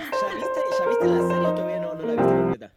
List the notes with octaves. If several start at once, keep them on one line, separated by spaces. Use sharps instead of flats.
C5
C5
C5
C5
C5
A#4
F2 F3 F4
A#4
C5
C5
D#4
A#3
C2 C3 F3 C4